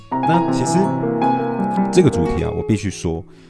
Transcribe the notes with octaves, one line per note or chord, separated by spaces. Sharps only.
C3 A#5
G#5
E3 A#5
C3
E3
C3
A#3
C3 G#5
A#3
G3
G3
G3
A#3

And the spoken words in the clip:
那其实这个主题啊，我必须说，